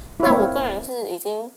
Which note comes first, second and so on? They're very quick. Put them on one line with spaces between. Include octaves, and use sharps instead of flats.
E4 C#5 C4 A#3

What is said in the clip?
那我个人是已经